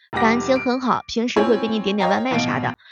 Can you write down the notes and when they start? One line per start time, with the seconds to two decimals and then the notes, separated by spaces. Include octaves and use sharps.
0.13 F1 F2 G3 F#5 D6 A#6
0.56 D7
1.36 C4 E4 F4 C#5 G#5
2.00 C#5 D#5 F5 G5 A#5
2.31 A1 B2 F5 D7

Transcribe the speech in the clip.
感情很好，平时会给你点点外卖啥的。